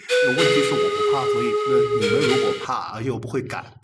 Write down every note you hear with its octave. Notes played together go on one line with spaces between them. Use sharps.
B4
G#4
A#4
A#4
G#4